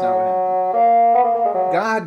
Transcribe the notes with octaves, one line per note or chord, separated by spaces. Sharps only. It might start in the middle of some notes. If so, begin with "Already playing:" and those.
Already playing: F#3
A#3
B3
A#3
A#3
G#3
F#3